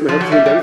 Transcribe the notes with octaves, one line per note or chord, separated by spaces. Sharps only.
F3
F#3
G3 E5
G3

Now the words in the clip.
mal herzlichen Dank